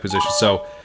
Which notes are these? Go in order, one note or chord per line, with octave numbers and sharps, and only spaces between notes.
G#5
B5
D6
D5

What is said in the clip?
position. So